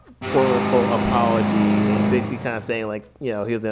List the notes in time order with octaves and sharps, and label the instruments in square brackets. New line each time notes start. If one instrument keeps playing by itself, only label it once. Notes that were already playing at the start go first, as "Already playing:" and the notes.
[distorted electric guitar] G#2 C3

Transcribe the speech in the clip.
quote unquote apology, and he's basically kind of saying like, you know, he was in